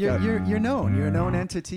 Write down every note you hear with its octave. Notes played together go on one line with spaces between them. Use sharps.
F#2
G2
B1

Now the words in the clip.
you're, you're you're known. You're a known entity.